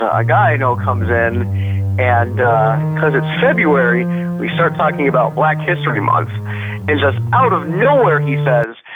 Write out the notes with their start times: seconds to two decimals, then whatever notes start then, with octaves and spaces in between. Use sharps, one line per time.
0.12 A#2
0.42 A#2
0.71 G2
1.00 F2
1.29 G2
2.16 G#2
2.46 D3
2.75 D#3
3.33 F3
4.49 D#3
4.78 F3
5.07 D#3
5.36 D#3
5.66 D3
5.94 A#2
6.24 G#2
6.82 G2
7.11 A#2
7.39 F3
7.69 D#3
7.98 D3